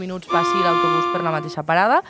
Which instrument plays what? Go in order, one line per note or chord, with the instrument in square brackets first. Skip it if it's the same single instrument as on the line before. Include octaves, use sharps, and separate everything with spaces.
[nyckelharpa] F4 D6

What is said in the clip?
minuts passi l'autobús per la mateixa parada.